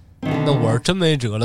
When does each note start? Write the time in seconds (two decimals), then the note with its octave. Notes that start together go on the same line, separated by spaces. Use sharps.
0.22 C4
0.25 D#3
0.28 B2
0.31 D3
0.34 B3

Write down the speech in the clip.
那我是真没辙了。